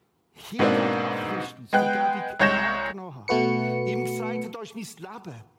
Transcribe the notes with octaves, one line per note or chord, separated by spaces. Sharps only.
G#2 B2 A#3 C4 D4
G#3 B3 G5 F#6
C2 G#3 C#5 G6 A#6 E7
B2 A3 F#4 B4 C#7